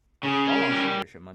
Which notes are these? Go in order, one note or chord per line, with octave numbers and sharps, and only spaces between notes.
C#3 G#4
C#4
A#4
G3